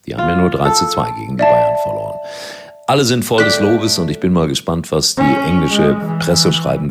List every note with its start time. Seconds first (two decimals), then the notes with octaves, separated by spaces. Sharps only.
0.18 F4
0.65 A4
1.39 D5 E5 A5
3.38 A3 A4 D5 G5 F#6 B6
5.18 C#4
5.70 G#3
6.06 E3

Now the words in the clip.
Die haben ja nur 3 zu 2 gegen die Bayern verloren. Alle sind voll des Lobes und ich bin mal gespannt, was die englische Presse schreiben